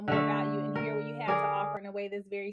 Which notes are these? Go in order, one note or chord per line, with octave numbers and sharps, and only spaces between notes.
D3 A3
A#4
G#4 A#4 D5